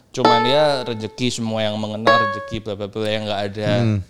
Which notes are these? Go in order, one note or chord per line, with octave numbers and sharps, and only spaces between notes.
A4
C#5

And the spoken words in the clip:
cuman dia rezeki semua yang mengenal rezeki bla bla bla yang nggak ada Hmm.